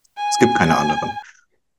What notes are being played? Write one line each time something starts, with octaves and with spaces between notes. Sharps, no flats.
G#5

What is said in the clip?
Es gibt keine anderen.